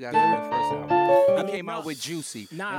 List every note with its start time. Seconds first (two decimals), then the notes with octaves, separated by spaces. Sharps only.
0.14 A3 A5
0.33 D4
0.52 D2 A#5
0.71 D3
0.90 F4 A5
1.09 C#5
1.28 G3